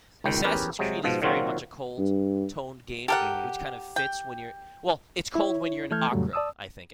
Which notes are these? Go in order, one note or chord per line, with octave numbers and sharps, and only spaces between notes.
C#2 D#3 G5
E2 C#4 G4 A#4 B4
C3 F#3 G#3
G#2 B2 F3
A#2 D#3 F#3 C4 F4 F#4
G2
G4 A4 A#4 F#5
G5
E4 C#5
E3 A3 A4 F6 G6 G#6
F2 A2 C#3 F#3 G3 A3
D5 A5 D#6 E6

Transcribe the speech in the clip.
Assassin's Creed is very much a cold toned game, Mhm. which kind of fits when you're well. It's cold when you're in Acre. I think.